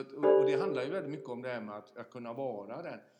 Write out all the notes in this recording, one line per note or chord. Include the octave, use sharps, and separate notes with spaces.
D4 G4 A4 C5 D5 B5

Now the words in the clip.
och, och, det handlar ju väldigt mycket om det här med att, att kunna vara där.